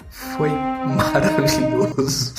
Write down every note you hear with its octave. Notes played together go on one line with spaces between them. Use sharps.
C4
D#4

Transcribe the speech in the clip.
Foi maravilhoso.